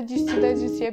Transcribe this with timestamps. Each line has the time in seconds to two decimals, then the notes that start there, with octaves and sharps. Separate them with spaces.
0.16 D#4
0.36 G#4
0.57 D#4